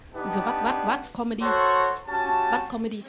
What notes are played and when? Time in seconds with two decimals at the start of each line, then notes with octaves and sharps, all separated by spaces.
0.15 B3 D4 D#4 G4 A5
1.42 F#4 A4 C5 C#5 C6
2.07 C#4 F#4 G4 A5